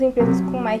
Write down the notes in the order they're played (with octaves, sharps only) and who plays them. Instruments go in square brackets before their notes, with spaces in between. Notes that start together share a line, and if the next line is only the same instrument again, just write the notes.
[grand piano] C3 [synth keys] F#3